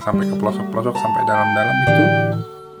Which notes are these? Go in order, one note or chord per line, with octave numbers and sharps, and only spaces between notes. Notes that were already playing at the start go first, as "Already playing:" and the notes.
G3
A5 A#5
G5
A2 D3 E3 D4 G4